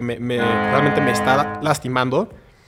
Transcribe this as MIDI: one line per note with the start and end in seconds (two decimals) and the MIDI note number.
0.38 1.74 41
0.38 1.74 44
0.38 1.74 56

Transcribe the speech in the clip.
me, realmente me está lastimando.